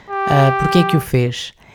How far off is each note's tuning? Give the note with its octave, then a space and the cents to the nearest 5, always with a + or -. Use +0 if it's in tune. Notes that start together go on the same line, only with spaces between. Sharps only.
G4 +0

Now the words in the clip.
uh, porque é que o fez?